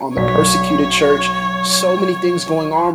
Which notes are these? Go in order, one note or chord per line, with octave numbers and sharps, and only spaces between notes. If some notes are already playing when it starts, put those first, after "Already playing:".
B1 C#5 D5 B6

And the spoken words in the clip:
on the persecuted church. So many things going on